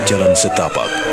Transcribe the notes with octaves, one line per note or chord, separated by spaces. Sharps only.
B4
C#5
E5
F#5